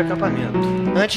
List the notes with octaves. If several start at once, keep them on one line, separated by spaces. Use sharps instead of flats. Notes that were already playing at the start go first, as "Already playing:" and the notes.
Already playing: E3
B2 G#3 B3 D#4
F#3
G3 B3 D#4 G4 B4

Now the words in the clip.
acampamento. Antes